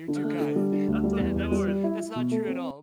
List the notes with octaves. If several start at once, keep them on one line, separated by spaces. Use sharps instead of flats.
D3
A3
D3
G3
D3
D2
G3
E2
E2
G3
G3
E4
E4
B2
A3
C4